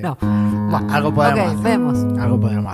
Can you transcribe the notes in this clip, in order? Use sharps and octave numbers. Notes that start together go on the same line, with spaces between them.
G#2
G#2
G#2
G#2
G#2
B3
G#2
G#2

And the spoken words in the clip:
No. Bueno, algo podemos hacer. vemos. Algo podemos